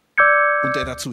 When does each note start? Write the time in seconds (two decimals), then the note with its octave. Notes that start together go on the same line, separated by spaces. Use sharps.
0.18 D5 D6 E6 G6 G#6 C#7